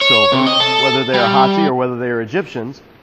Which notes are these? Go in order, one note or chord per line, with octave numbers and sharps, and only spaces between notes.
C#5
C3
D#5
A4
G3